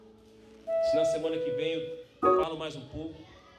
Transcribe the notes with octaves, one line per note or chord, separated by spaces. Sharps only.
E5
B4
F#4 A#4 C#5 D#6